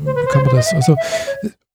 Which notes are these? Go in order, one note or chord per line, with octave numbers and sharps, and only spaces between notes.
C5
B4
C5
C#5
C5
C5
D#5
E5
F#5
E5
E5
C#5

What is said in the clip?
kann man das, also äh,